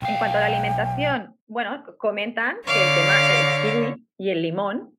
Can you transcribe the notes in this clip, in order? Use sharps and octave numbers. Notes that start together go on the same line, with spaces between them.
B1 F5 G5
D3 C#5 F5 D6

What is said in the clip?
En cuanto a la alimentación, bueno, comentan que el tema, el kiwi y el limón